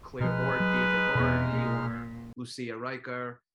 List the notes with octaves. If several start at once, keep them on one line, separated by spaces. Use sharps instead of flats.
B2 F3 G#3 D#4 B4 F6
F#3
E2 B2
A#2